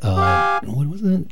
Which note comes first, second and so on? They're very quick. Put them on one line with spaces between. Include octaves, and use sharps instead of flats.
G4 F5 G#5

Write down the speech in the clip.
Uh, what was it?